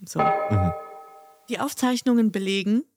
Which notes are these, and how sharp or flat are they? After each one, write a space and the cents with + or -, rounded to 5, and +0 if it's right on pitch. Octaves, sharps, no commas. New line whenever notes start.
A4 +35 D#5 -20 G5 +0